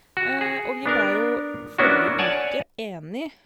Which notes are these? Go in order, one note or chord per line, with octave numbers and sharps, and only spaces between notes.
F#4
G#4
B3 D4 A#4
A#3 B3 C#4 D4 E4 F#4
C#5 D5 F#5 G#5 A5